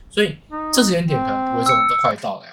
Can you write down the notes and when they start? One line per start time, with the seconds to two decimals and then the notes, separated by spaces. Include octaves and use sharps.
0.52 D#4
1.09 C4
1.66 E6 C#7